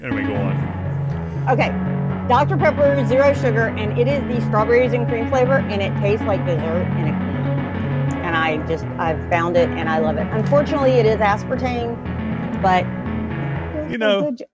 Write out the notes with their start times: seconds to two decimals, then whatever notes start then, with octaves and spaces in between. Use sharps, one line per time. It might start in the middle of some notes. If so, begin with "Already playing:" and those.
0.11 F#2 C#4
0.24 C#4
0.35 C#3 A3
0.48 E3
0.61 F#2
0.85 C#3
1.11 E2
1.36 C#3
1.60 E2 F#3
1.86 C#3
2.09 F#2
2.34 C#3
2.59 F#2 A3
2.77 B3
2.85 C#3 C#4
3.09 F#2 C#4
3.26 B3
3.34 C#3
3.43 B3
3.59 F#2
3.84 C#3
4.09 E2 A3
4.34 C#3
4.58 E2 C#4
4.84 C#3
5.08 F#2 C#4
5.21 C#4
5.33 C#3 B3
5.45 F#3
5.59 F#2 A3
5.71 A3
5.83 C#3 A3
5.96 A3
6.08 F#2 B3
6.21 C#4
6.33 C#3 B3
6.46 B3
6.58 F#2 A3
6.75 F#3
6.83 C#3
6.91 A3
7.03 E3
7.07 F#2 F#3
7.20 B3
7.33 C#3 B3
7.45 C#4
7.57 F#2 B3
7.74 A3
7.83 C#3
7.91 B3
8.07 E2 C#4
8.32 B2
8.57 E2
8.82 B2
9.06 E2
9.32 B2
9.56 E2 B3
9.81 B2 A3
10.07 E2
10.20 F#3
10.31 C#3 E3
10.44 F#3
10.57 E2 A3
10.69 C#4
10.81 C#3 B3
11.06 E2 F#3
11.32 B2
11.56 E2
11.80 B2
12.05 E2 F#3
12.18 A3
12.31 B2 E3
12.43 F#3
12.53 A3
12.56 E2
12.61 F#3
12.80 B2
13.05 E2 A3
13.30 C#3 E3
13.55 E2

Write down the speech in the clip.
Anyway, go on. Okay. Dr. Pepper, zero sugar, and it is the strawberries and cream flavor, and it tastes like dessert in a can. And I just, I've found it and I love it. Unfortunately, it is aspartame, but it's still You so know, good.